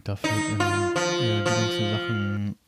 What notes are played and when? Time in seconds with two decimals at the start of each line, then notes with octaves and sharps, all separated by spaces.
0.24 D#4
0.60 F4
0.96 F3
1.46 F3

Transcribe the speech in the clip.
da findet ihr, ihr, die ganzen Sachen